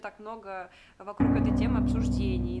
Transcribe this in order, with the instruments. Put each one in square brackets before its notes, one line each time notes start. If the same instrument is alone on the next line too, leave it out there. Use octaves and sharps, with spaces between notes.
[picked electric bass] B1 G2 B3 C#4